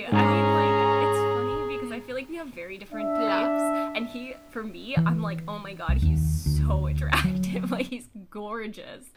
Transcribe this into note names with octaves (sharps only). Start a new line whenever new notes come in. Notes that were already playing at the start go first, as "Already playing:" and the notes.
G#2 C#4 G#4 A#5
D4 E5
E3
C2
D#2
D2
F#3